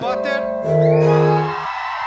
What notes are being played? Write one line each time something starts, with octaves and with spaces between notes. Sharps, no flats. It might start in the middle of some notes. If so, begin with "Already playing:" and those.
G3 A3 C5
F2 D#3 E5
G#4